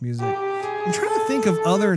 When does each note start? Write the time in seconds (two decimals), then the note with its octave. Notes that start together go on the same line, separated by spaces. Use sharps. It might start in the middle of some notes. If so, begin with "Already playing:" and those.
0.19 G4
0.62 G#4
1.06 A4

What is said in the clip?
music. I'm trying to think of other